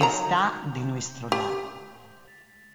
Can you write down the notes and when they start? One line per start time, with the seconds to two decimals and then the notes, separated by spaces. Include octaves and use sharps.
0.01 D#3 F#3 A#5
1.32 G4